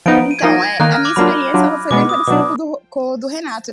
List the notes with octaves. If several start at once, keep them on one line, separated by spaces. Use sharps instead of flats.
F3 B3 D#4 D7
D#7
G#6
F3 A#3 D#4 A#6
G#6
D#3 A#3 D#4 F#6
F6
D6
F#3 A#3 D4 F4 B5
F#3 D4 F4
B2 G#3 B3 D6
D#6
B2 F#3 D4 D6